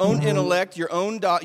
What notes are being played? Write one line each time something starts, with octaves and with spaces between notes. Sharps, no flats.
F#3
C#3
D3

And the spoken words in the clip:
own intellect, your own dot.